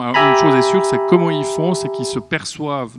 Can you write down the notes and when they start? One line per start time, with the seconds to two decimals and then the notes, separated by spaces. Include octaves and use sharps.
0.14 G4 E5 G#5 A#5 B5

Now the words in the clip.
alors, une chose est sûre, c'est comment ils font, c'est qu'ils se perçoivent.